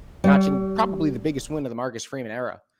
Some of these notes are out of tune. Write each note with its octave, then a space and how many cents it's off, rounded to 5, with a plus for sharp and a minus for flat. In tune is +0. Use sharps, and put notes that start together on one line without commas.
G3 -30 C#5 +40